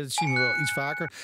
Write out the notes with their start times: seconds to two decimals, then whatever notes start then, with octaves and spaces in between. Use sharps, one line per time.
0.18 G#5
0.27 C#7
0.36 F#6